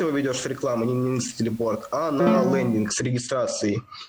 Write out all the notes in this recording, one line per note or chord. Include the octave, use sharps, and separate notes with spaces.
F3
A3
F#3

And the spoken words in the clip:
его ведешь с рекламы, не, не на телепорт, а на лендинг с регистрацией.